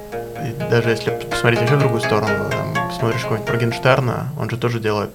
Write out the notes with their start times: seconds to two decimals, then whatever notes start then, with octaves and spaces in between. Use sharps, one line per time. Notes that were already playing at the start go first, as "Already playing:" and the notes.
Already playing: G#3
0.12 A#2
0.35 A#2
0.60 G#3
0.84 G#3
1.08 A#2
1.31 A#2 F4
1.56 G#3
1.67 G4
1.80 G#3
2.03 C3 G#4
2.27 G#3 A#4
2.51 C3 C5
2.75 F3 C#5
2.99 C3
3.11 C5
3.23 G#3
3.47 C3 A#4
3.71 F3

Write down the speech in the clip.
даже если посмотреть еще в другую сторону, там, посмотришь какого-нибудь Моргенштерна, он же тоже делает